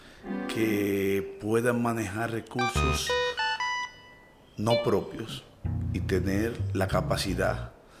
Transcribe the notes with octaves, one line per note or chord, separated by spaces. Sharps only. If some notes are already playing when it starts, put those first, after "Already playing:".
G3 B3 C#4 F4 G4
G5 D6
D2 D#6
B4 A#6
A5 F#6
B5
D5
B1 F2 A#2 D#3
G2
C2 C#3 E3 D4
A#1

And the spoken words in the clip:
que puedan manejar recursos no propios y tener la capacidad